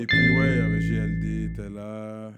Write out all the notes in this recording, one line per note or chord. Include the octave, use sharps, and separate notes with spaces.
A1 A6 C7